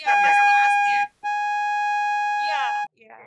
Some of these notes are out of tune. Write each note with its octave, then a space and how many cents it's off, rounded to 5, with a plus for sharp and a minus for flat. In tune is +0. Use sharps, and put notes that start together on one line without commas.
G#5 -30
G#5 -5